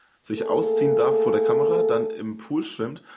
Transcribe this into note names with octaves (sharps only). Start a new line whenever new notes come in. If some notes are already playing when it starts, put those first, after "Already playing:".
A3 A#3 G#4 A4